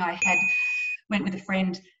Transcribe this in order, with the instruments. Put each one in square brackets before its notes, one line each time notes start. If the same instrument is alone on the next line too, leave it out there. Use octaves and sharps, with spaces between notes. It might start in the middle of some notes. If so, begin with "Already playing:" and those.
[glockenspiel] D#7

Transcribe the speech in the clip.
I had went with a friend